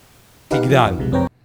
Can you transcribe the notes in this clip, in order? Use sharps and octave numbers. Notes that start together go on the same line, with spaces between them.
D#4 G4 B4 F5 F#5
F3
F2
B1 C3 G#3
F2 C4 B4 C#5 G5 A#5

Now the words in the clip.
תגדל.